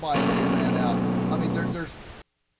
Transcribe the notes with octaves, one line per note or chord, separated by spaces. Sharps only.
B2 F#3 A3 A#3 C#4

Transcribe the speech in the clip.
by day ran out. I mean, there, there's